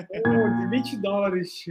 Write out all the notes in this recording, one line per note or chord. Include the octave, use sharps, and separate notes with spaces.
A#2 G#6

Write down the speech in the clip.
Pô, de 20 dólares.